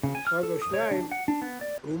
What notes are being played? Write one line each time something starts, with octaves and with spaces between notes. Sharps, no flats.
C#3
G#5
F6
A4
D#6
C#5
D4
F#5
D4
B3
D5